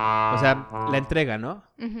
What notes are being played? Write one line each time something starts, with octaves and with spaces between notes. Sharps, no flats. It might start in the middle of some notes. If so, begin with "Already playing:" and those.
Already playing: A2
A2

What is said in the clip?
O sea, la entrega, ¿no?